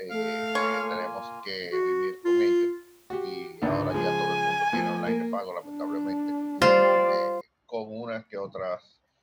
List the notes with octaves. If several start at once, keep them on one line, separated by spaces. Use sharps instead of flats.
A3 F5
A#3 F4 C#5 G#5
F#4
F4
F#4 G4
G#1 C#2 D3
C#3 F3 G#3 G#5
F3 A3 B3
A#3
D4
G3 F4 C5 D5